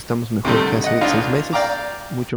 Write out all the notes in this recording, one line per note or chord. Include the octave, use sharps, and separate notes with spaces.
C3 D#3 G3 A3
D3
D#5 F#5
C#2 D4 D#4 F4 F5
D5 F5 G5 A#5 D6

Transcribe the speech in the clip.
estamos mejor que hace seis meses, mucho